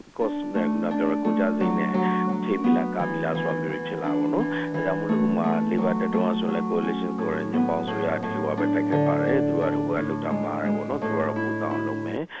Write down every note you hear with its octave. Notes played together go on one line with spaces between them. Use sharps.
D4
A3
D4
A3
F#3
F#3
F#3
B3
E3
E3
E3
D4
E3
E3
A3
A3
F#3
A3
F#3
C#4
A2
B3
A2
A2
D4
D3
D4
D4
A2
G#3
G#3
A2
E4
E4